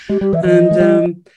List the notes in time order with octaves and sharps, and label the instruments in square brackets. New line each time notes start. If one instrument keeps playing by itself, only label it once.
[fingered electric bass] G#3 [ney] G4
[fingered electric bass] G3 [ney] G4
[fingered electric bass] E3 [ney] E5
[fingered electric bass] E3 [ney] D#5
[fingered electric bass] G#3
G3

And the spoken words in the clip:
And um,